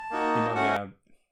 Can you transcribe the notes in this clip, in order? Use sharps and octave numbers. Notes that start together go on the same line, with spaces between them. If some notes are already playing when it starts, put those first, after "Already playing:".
Already playing: A5
A#3 D#4 F#4
A3 C#4 F#4 F#5